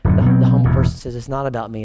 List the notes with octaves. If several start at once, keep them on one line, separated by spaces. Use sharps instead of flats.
D1 F#2 D3
B2 F#3 G3 C4
E1 E2 A2 C3